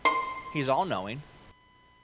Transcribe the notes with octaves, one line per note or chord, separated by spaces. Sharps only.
C6